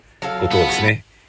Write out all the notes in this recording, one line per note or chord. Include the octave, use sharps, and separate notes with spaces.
F#3 A4 F5
B3
F#3 F4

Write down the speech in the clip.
ことをですね、